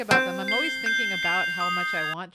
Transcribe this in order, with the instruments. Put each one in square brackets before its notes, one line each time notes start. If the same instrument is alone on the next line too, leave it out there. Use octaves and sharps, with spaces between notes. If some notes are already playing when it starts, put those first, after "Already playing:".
[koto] C4 [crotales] G6
[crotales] C7 G7
G6
C7 F7
D#6
G#6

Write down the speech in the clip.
about them. I'm always thinking about how much I want